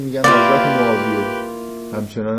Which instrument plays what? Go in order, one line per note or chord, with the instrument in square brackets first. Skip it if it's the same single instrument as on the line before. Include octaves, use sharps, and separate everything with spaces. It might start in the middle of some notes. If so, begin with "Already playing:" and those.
[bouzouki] A#3 E4 F4 [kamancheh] G4 B4 [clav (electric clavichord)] D5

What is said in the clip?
میگن حضرت معاویه. همچنان